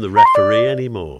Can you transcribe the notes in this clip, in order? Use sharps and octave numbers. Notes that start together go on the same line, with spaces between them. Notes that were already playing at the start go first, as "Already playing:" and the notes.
A#5
C6
D5